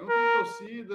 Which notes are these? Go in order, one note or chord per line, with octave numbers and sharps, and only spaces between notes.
A#4